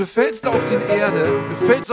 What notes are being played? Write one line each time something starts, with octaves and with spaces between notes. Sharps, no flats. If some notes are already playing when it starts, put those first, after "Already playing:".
A4
C#3
B2 D#3 B4
B4
D#3 F#3 D#5
C#5
C#3 E3
A4
A2 C#3 G#4
C#3 E3 F#4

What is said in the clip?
du fällst auf die Erde, du fällst